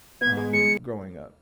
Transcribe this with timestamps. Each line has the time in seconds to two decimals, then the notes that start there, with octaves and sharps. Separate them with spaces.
0.21 B3 G#6
0.37 G#3
0.53 G#3 C#7